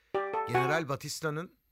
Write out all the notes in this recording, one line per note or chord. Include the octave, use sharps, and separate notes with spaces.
G4 D5
A4
F#4 F#5 G#5 C#6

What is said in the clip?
General Batista'nın